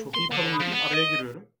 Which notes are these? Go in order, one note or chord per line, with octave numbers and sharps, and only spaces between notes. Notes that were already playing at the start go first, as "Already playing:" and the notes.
C6
D3
F3
B3
D#5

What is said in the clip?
çok iyi tanımladın. Araya giriyorum.